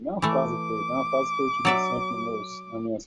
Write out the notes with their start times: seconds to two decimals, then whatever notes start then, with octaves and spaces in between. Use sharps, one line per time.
0.22 E3 A3 D6
1.65 F#3 D5 E5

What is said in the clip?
não é uma frase feita, é uma frase que eu utilizo sempre nos meus, nas minhas